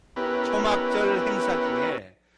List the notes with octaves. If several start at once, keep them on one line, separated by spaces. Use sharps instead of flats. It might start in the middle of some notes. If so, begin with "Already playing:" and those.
B3 C#4 E4 G4 A#4 B4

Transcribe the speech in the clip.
초막절 행사 중에